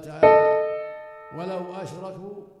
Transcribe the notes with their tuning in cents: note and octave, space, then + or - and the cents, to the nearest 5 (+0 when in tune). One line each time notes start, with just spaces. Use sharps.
A4 +0 D#5 -25